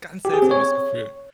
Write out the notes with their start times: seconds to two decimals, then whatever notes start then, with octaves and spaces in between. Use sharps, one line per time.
0.25 G4
0.34 G#4
0.42 C4
0.51 C#5